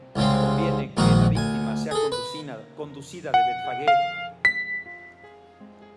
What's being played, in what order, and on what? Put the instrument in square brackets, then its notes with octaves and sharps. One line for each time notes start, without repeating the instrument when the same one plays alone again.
[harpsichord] C2 G#2 C#3 G#3 C4
A#1 G#2 D#3 D#4 F#4 A#5
D2 G#5
G#4 A4
B4
[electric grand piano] F#5
F5
B6